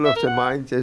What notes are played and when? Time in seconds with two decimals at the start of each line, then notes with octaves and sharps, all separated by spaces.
0.05 E5
0.16 A#4
0.27 F#5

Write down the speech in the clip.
lucht. En maaien en